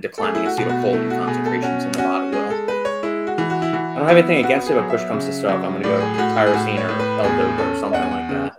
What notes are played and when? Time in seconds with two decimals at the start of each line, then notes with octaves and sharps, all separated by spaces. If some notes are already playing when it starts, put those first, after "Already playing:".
0.18 A4
0.23 A3 G#4
0.35 E4
0.46 F#4
0.58 B2
0.69 F#4
0.93 A3 E4
1.10 F#4
1.27 B2 G#4
1.46 A4
1.62 C#4 F#4
1.98 C#4 F#4
2.32 G#3 G#4
2.50 A4
2.68 G#3 B4
2.85 C#5
3.03 G#3 E4
3.27 F#4
3.38 E3
3.50 F#4
3.62 E4
3.73 E3 F#4
4.08 B3 E4
4.36 E4
4.43 B3 F#4
4.66 G#4
4.79 F#3
4.90 E5
5.13 C#3
5.49 F#3
5.83 A2 D5
6.00 G#4
6.14 G#4
6.18 A2 F#4
6.36 E4
6.46 G#4
6.54 A2 F#4
6.77 C#5
6.89 A2
7.00 B4
7.23 E2 G#4
7.58 C#4 A4
7.93 E2 F#5
8.02 G#5
8.11 F#5
8.29 C#3